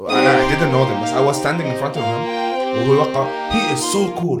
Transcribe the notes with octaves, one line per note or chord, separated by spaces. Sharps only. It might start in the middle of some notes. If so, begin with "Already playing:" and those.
C4 D#4 G4 D#6
C6
A#3 D#4 G4 C6
F5
C4 D#4 G4
D#5
A#3 F4 F5
G5
C4 G4
A#3 D#4 G4
D#6
A#3 F4 C6